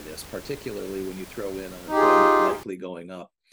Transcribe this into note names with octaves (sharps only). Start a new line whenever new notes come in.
D#4 F4 G4 G#4